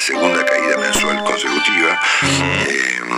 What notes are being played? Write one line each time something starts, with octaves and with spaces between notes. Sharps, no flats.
C4 D5
G#3 A6
G5 A5 D6 F#6
F2 C#3